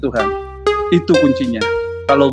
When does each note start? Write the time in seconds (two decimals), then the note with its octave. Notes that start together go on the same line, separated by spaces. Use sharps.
0.20 G4
0.67 G#4
1.14 C5
1.61 A#4
2.09 A#4